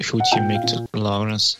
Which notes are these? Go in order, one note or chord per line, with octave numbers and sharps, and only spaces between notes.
F#5
A#2 G5
F5
A#2